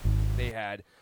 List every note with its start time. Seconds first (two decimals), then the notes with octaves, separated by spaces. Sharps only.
0.05 G#1